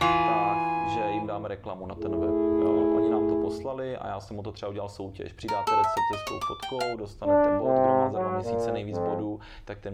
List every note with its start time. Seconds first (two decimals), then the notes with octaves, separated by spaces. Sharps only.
0.01 E3 F4 G#5
1.97 A3 E4 G#4
5.48 A#4
5.67 A4
5.84 E5
5.97 A#5
6.13 D#5
6.27 C#5
6.41 D6
6.62 G5
6.80 F5
7.26 D4
7.62 C3
8.15 F#3
8.44 A#2
8.90 F2